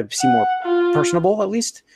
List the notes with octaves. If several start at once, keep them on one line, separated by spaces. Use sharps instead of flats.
F#5
F4